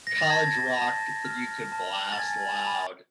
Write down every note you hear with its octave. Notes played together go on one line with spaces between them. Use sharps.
A#6
A6
A5 G#6
A5
F6
A5
A6
G#5 G#6
B5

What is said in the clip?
college rock that you could blast loud